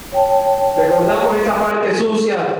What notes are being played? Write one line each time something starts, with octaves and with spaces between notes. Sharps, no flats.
C#5 G5 A5